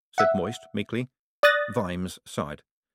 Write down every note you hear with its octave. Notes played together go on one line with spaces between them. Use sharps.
E5 F#5
D5 D#6 F#6 A6 A#6